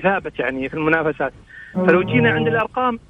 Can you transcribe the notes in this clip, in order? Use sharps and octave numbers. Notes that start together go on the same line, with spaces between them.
F#3 G#3
A#2 D#3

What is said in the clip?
ثابت يعني في المنافسات. فلو جينا عند الأرقام